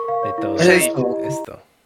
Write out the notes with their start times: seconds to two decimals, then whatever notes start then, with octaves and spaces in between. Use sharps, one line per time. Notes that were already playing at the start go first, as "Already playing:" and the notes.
Already playing: A#4 C#6
0.08 F5
0.23 C#5
0.38 E4
0.52 G#4
0.67 E4
0.81 D#5
0.96 G4
1.10 E4
1.24 A#5